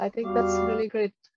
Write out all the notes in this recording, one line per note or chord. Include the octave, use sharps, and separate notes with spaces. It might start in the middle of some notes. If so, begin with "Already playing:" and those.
E2 G3 B3 F#4 F5 D6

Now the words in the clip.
I think that's really great